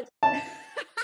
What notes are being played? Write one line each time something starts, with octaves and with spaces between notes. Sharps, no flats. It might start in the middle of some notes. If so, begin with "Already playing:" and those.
A5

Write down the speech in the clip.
äh,